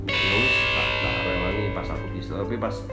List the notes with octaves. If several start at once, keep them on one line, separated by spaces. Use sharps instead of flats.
B4 C#5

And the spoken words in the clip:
Ya wis tak tak rewangi pas aku bisa. Tapi pas